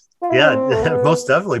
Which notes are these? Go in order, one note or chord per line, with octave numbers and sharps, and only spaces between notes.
F4
E4
D4
C4
A3
B3